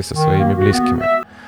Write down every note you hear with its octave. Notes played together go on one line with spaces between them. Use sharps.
D#3
A#3
F#4
B3
E5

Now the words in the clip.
со своими близкими.